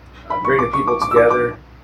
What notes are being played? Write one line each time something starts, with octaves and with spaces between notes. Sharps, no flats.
B5
C#6
D6
C#6
D6
D6
E6
D6
D6